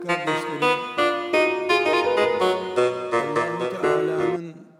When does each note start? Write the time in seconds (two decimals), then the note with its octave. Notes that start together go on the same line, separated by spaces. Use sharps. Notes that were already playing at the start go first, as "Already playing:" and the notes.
Already playing: F4
0.09 F3
0.27 D#3
0.62 B3
0.97 D4 F4
1.33 D#4 F#4
1.69 F4 G#4
1.85 D#4 A#4
1.93 F4
2.05 B4
2.17 G#3
2.23 A#4
2.41 F#3
2.77 B2
3.12 A#2
3.36 A#2
3.60 B2
3.83 D3 F#4
4.19 A#2 F4